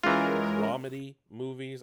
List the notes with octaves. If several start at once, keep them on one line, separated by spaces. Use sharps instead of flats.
E3 G#3 C#4 F4 A#4